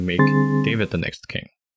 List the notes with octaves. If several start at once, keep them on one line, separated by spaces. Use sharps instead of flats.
D3 G3 C4 G#4 C6 A6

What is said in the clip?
make David the next king.